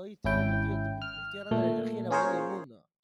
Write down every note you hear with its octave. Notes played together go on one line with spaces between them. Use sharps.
G#1 C#4 E4 G5
F6
A#2 A3
C#4 F4 G#4 A#4 C5 C#5